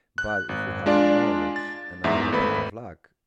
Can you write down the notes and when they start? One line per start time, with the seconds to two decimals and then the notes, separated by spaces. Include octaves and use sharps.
0.18 F#6
0.49 G#1
0.86 G#3 D4 F4 D5
1.56 A6
2.04 E2 G#2 E5
2.32 G#1 A3 B4 B5